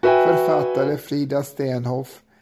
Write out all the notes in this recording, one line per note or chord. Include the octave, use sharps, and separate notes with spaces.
F#4 B4 E5 G5 G#5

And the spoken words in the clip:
författare Frida Stenhoff,